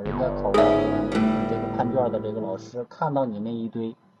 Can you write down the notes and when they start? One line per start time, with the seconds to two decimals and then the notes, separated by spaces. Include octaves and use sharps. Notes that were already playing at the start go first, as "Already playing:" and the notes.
0.06 G1
0.54 G#2 C#4 G#4 E5
1.12 A2 G3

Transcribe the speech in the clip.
人家考官，呃，这个判卷的这个老师看到你那一堆，